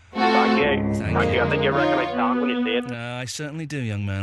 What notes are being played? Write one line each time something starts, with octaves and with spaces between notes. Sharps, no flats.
A3 C4 F4 F#4 A4
C#2 G#2
F2 D3 G#3 A#3
D#4 F4 C#5
B3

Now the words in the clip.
Thank you. Thank you. I think you recognise talent when you see it. No, I certainly do, young man.